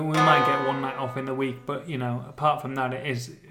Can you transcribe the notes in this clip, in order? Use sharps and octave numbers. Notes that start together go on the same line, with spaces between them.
F3 B3